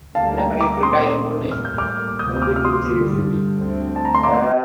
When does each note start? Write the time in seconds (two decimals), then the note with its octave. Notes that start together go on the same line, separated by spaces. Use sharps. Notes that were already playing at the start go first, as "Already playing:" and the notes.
0.14 D2 D3 G3 A#3 F5 A5
0.37 G5 A#5
0.60 A#5 D6
0.83 A#2 A3 C4 C6 D#6
1.51 A2 G3 A#3 F6
1.65 G6
1.78 D6 F6
2.19 D2 C3 F3 D#6 G6
2.37 D#6
2.42 D6 F6
2.56 F6
2.65 C6 D#6
2.88 G2 D3 G3
3.56 D2 D3 A3 C4
3.96 A5
4.05 A#5
4.15 C6
4.23 A#5 D6